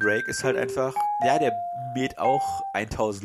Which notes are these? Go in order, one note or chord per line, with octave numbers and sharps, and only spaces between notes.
G6
G4
G#5
F5
G5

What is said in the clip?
Drake ist halt einfach, ja, der mäht auch 1000